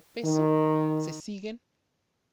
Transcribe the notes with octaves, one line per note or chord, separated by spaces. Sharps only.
D#3